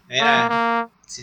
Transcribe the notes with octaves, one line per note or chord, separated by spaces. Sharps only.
A#3
A#3